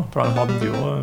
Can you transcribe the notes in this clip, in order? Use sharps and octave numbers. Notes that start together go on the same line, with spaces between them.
C4
B3
G3
A3
C4